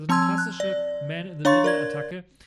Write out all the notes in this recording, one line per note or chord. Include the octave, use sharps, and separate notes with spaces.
F3 C4 A5 C6 E6 G#6
F#6
D5
D4 C#5 F5 C6 C#6 A6
A#4 D5 G#6